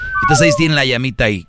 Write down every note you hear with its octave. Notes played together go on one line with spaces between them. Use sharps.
D6
C#6
G5
D5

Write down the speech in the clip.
Entonces ahí tiene la llamita ahí.